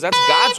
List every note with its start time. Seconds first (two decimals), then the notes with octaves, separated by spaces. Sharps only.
0.13 B4